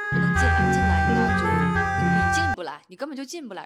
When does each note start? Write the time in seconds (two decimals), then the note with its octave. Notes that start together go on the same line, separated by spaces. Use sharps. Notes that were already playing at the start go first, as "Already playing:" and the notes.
Already playing: G#4
0.12 C#3 F3
0.35 E2 G4
0.58 C#3 F#3 A#3
0.82 E2
1.05 C#3 F#3 A#3
1.28 F2 G#4
1.44 A4
1.51 C#3 F3
1.59 G#4
1.75 F2 G4
1.98 C#3 F3
2.22 F2